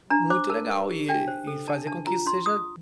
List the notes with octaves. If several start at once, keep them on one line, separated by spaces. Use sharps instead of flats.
D4 A#5
C5 D6
A#4 A5
A#4
G4
D4 G5
C5
A4
D4 A5
D4 A5
F4 A#5
D#4 C6
D#4 D#6